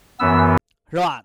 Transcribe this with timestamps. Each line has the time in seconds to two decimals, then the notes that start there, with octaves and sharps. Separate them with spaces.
0.19 F#2 E3 B3 E6